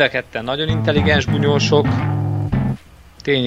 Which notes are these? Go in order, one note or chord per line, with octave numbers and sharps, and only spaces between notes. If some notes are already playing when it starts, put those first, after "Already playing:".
A2
F2 G#2 F#3 G3
A2 D#3 G#3
G2 A#2 D3 C4
G#2 D3
F#1 C3 G3 A3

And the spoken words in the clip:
a ketten nagyon intelligens bunyósok, tény